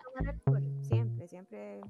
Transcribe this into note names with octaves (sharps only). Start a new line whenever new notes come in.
A1
C#3
A#2